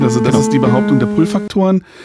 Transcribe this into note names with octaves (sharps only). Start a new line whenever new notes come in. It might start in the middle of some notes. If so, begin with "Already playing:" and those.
A3
A3
G#3